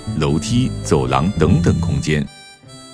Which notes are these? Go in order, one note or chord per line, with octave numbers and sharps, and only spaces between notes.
A2
G#1
F#1 E2 G2 E3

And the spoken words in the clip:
楼梯、走廊等等空间。